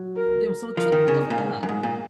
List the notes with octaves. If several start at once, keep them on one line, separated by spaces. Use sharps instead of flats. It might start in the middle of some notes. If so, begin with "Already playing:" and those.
Already playing: F#3
A#4
F3 A#4
D#3
C#3
A#2
G#2
F#2
G#2
A#2